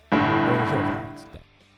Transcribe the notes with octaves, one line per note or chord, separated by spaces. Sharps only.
G1 C2 A2 D3